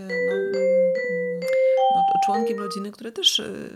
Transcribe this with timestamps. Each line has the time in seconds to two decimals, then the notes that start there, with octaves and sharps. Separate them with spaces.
0.10 B4
0.31 G4
0.54 C5
0.95 B4
1.42 C5
1.77 G5
2.34 A#4
2.58 D#6